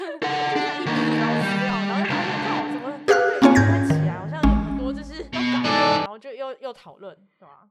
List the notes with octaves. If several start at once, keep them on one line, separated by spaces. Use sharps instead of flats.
A4 F#5
D4
D#3 A#3
G3
C#2 D4
G4 G#4 B4 F5 F6 F#6
A#3 C4 C#4 F4 C#5 G#5
G#2 G6 G#6 A#6
D#3
A1 G#3 C#4
B2
E3 D4 D#4 G#4 A4 D5